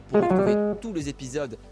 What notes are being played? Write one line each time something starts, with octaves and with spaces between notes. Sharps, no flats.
G#3
F4
F#3
G3
G#3